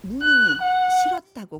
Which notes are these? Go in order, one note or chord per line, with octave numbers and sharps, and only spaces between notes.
F#6
F#5